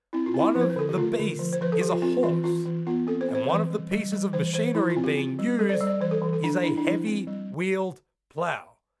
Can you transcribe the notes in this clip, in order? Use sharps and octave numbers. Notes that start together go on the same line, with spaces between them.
C4 E4
F4
C4
E4
F3
C5
B4
D3 A4
G4
A3 F4
D3
F3
C5
F3 B4
A4
F3 G4
F4
C4 F4
E3 F4
E3 F4
E3
B3 F4
C4 A4
C5
C4
C5
E3 B4
G3
G3
G3
E3 C5
E3 C5
F3 E4
F4
C4
G4
C4
G3
G3 A4
D5
C5
G3
D5
E3 C5
A4
E3
A4
D4
D4 E4
D4
F3 E4
C4
G3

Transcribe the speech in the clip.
one of the beasts is a horse, and one of the pieces of machinery being used is a heavy wheeled plow.